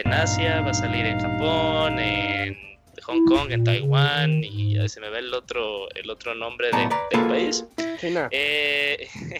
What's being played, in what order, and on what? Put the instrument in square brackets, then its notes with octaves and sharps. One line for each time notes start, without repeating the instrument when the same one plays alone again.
[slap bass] A1 A#2 B3 [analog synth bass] G2 [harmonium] D#4 [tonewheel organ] F5
[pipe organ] E4
A#2
C#3
D#3
G#2
[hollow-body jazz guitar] B1 A2 B3 D5 A5 A#5
B4 D5 A#5
A#3 F4 F#4 G#4 A4 B4
E4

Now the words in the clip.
en Asia, va a salir en Japón, en Hong Kong, en Taiwán y se me ve el otro, el otro nombre del, del país. China.